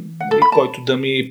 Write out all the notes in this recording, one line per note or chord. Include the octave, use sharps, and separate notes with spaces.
F#5
A4
B5
A5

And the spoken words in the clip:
нали, който да ми